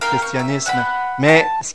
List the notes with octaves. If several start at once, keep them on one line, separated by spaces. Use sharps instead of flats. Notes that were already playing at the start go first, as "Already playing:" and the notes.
G4 A#4 F5
C#6
E5
F#5 G5 B5
A5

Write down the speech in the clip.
christianisme. Mais ce